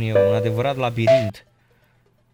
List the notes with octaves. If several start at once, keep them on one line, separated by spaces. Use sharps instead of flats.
B4 D5
E5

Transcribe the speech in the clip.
eu, un adevărat labirint